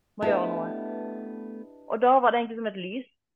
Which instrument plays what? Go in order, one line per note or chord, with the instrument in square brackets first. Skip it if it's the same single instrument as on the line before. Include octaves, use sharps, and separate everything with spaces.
[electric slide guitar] A3 B3 [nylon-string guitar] D4 E4 G4 [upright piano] B4 D#5 A5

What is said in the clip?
må gjøre noe. Og da var det egentlig som et lys